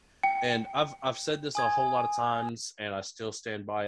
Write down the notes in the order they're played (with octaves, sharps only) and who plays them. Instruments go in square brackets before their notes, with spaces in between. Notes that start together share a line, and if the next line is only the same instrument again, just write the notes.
[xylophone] G5
[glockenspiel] G#5 D#6 G#6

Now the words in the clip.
And I've I've said this a whole lot of times and I still stand by